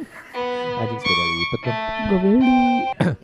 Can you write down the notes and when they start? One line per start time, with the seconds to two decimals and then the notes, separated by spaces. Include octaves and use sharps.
0.34 B3
1.02 C#6 D6
1.63 A3
2.41 C5 G5